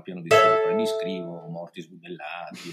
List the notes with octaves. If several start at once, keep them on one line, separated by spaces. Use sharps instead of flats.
A4 C#5 E5